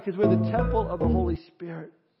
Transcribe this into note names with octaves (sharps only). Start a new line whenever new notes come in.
A2 F3 A3
A1 B4 D#6
D#2 A#2 D#3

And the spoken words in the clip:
Because we're the temple of the Holy Spirit.